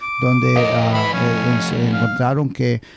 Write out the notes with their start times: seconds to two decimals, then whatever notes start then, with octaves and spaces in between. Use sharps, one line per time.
0.02 D6
0.56 F2 A#4 D#5
0.93 E3 B4 B5
1.13 F3 A3 C#4
1.93 F5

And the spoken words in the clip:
donde ah, eh, eh, se encontraron que